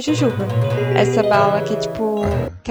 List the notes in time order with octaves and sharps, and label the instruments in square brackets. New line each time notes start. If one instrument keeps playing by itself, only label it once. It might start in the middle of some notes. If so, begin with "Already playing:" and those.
[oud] A#2 [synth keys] B4
[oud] B2
G#2
G#2
[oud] A#2 [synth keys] C#5
[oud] C#3 [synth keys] B4
[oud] B2
[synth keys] G#4
G4
G#4
B4
D#5
[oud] C#3 E3 [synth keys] E5
[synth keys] C#5
[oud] B2 D#3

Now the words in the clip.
jujuba. Essa bala que é tipo. que